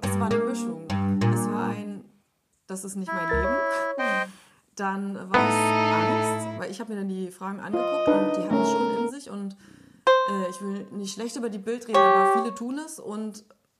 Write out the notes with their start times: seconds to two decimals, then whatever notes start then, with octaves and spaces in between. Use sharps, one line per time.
0.03 G2
0.31 A#3
0.90 G2
1.21 A#2
3.08 E4
3.29 C#2 A#4 A6
3.45 C#5
3.99 C5 D#5 G5
5.34 A2 B3 D#4 E4 A4
7.74 F4 D#5
8.07 D4 D#4 B4
8.51 A3 C#4 A#4
10.07 C5
11.94 G4 C#5